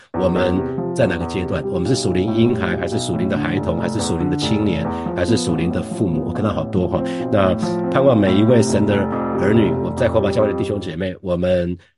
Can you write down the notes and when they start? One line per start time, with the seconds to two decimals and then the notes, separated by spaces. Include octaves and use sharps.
0.14 E2
0.35 E2
0.57 C3
0.78 F3
1.00 E2
1.20 E2
1.42 C3
1.64 G3
1.85 B1
2.06 B1
2.28 A2
2.49 G3
2.70 B1
2.91 B1
3.13 A2
3.35 D3
3.56 F1
3.77 F1
3.99 E2
4.20 D3
4.42 F1
4.63 F1
4.85 E2
5.06 F3
5.28 B3
5.48 A1
5.70 A2
5.91 F3
6.13 B3
6.34 A1
6.55 A2
6.77 F3
6.98 C4
7.19 B1
7.41 A2
7.62 F3
7.84 C4
8.05 B1
8.27 A2
8.48 C3
8.69 F1
8.90 F1
9.12 F2
9.33 C3
9.54 F1
9.76 F1
9.97 F2
10.18 G3
10.40 F2
10.62 F2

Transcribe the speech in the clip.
我们在哪个阶段？我们是属灵婴孩，还是属灵的孩童，还是属灵的青年，还是属灵的父母？我看到好多哈。那盼望每一位神的儿女，我们在火把教会的弟兄姐妹，我们。